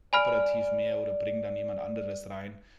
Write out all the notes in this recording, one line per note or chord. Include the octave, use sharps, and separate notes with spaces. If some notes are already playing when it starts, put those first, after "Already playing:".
D5 G#5 B5 F6